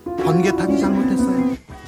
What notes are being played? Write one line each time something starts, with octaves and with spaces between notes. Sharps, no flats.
F4
F#4
F4
E4
D4
C#4
C4
B3
B3
C4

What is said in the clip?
번개탄이 잘못했어요.